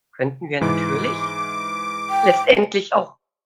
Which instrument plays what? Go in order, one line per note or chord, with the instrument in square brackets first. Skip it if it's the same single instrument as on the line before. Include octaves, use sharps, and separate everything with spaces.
[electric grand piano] G#2 E3 [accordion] D6
[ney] G5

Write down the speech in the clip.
Könnten wir natürlich. Letztendlich auch